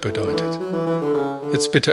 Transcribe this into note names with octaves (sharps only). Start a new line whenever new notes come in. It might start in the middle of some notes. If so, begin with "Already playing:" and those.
A2
D3
E3
F#3
E3
E3
D3
C#3
D3